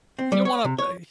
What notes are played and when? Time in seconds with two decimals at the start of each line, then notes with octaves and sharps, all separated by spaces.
0.19 C4
0.32 G3
0.45 C#5
0.65 C3
0.78 C#5